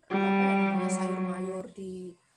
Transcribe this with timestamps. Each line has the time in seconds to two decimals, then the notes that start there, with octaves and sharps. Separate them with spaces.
0.10 G3
0.77 F#3